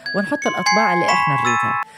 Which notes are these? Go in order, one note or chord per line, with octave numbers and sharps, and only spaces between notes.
G#6
C6 C#7
G#5 C6 G#6 C7 C#7
B5 C#6 B6 E7
E6 A6 D#7